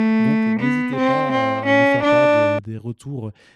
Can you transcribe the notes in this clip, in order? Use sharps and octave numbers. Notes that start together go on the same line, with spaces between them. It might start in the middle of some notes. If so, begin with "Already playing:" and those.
Already playing: A3
B3
C4
C4
C#4
D4